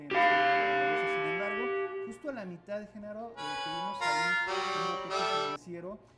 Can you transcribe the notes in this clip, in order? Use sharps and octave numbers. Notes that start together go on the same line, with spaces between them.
G4 F5
C#4 B4
F4 A#4
F#3 G3
G3 A4 E5